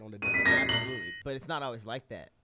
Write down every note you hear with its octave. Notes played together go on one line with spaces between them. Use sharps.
D#7
B6
A#6
C7
F#7